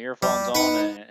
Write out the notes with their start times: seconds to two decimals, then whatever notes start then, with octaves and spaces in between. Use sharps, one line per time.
0.23 G3
0.55 D#4 B4 F#5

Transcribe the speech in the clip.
earphones on, and